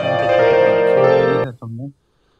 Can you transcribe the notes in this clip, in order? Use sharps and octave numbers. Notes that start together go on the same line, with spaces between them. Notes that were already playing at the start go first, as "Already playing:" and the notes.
Already playing: A2 F3 D5 D#5 F5 G5
D5
C5
A#4
C5
G4
A4